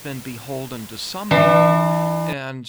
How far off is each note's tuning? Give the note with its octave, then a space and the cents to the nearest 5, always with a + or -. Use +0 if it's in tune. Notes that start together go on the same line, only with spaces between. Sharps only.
E3 +0 D4 +40